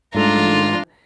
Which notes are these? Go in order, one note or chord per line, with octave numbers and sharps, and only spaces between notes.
G#2 G3 A3 D4 F4 A4 A#5